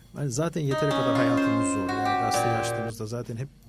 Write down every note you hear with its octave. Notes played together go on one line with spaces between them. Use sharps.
D#4
C#4
F4
C5
F#4
G4
A#2